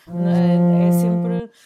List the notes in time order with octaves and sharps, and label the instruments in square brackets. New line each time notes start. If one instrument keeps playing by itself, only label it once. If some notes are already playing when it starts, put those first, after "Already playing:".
[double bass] F3